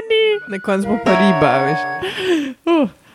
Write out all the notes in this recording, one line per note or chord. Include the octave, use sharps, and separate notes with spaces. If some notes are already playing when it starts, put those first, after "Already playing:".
F#6
E4 A#4 F5
D4 A#4 C#5 E5 F#5 G#6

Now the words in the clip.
Na koncu bo pa riba, veš. Uh,